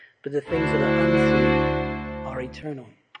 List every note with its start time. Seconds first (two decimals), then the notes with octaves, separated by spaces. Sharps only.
0.47 D2 D4 E4 F#4 C5 A5